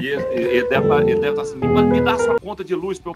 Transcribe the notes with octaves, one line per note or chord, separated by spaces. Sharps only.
C5
B4
F2 D3 G3 A#3 A4
E2 B2 G#3 B3 G#4
B4
A#4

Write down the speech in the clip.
e ele, ele deve estar assim: me, me dá sua conta de luz pra eu